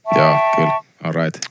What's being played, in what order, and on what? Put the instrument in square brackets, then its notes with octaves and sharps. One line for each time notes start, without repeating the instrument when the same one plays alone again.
[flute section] E5 G5 A5 C#6